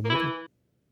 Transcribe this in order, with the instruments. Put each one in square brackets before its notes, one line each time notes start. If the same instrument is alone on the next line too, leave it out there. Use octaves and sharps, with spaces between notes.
[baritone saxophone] A#3
E4
E3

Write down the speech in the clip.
morra.